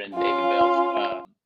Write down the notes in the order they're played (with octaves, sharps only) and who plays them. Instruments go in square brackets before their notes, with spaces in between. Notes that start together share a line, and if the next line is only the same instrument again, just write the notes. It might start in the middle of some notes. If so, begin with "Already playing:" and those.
[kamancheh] C#4 F4